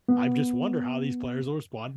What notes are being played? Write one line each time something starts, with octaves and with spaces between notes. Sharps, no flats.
B3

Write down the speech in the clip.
I just wonder how these players will respond.